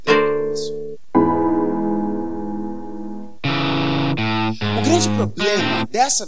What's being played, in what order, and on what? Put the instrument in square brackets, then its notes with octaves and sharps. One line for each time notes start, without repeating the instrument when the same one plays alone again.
[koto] D3 A3 F#4 A#4 C5 D5
[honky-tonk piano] E2 G#2 G#3 B5
[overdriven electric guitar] C#3 E3
A2
G#2
G#3
A2 C4